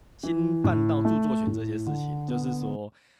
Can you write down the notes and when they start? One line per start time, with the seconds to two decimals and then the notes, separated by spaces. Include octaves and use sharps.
0.23 E3
0.64 A2
1.05 A3
1.47 A2
1.87 D3
2.28 B3